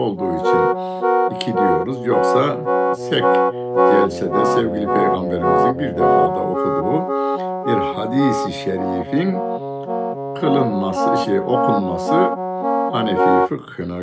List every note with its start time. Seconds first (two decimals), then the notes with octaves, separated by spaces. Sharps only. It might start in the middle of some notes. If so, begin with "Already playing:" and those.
0.16 F#3
0.43 B3 F#4 A#4
0.72 F#3
1.00 B3 F#4 A#4
1.27 F#3
1.54 B3 F#4 A#4
1.83 B2
2.11 F#3 C#4 F#4 B4
2.38 B2
2.65 F#3 C#4 F#4 B4
2.94 B2
3.20 F#3 C#4 F#4 B4
3.49 B2
3.75 F#3 C#4 F#4 B4
4.04 F2
4.31 C#3 G#3 B3 F#4
4.59 F2
4.87 C#3 G#3 B3 F#4
5.14 F2
5.42 C#3 G#3 B3 F#4
5.70 F2
5.97 C#3 G#3 B3 F#4
6.25 F#3
6.52 C#4 G#4
6.80 F#3
7.08 C#4 G#4
7.35 F#3
7.64 C#4 G#4
7.91 F#3
8.18 C#4 G#4
8.46 C#3
8.74 F#3 A#3
9.02 C#3
9.29 F#3 A#3
9.56 C#3
9.85 F#3 A#3
10.12 C#3
10.40 F#3 A#3
10.68 F#3
10.95 A#3 C#4
11.23 F#3
11.51 A#3 C#4
11.79 F#3
12.05 A#3 C#4
12.34 F#3
12.61 A#3 C#4
12.89 F#3
13.16 C#4 F#4 A#4